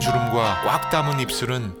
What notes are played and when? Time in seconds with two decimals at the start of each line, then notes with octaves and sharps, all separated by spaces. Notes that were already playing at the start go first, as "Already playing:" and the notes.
0.05 F5 F#5 C#6
0.43 E4 C5 E5 G5 A#5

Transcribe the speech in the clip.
주름과 꽉 다문 입술은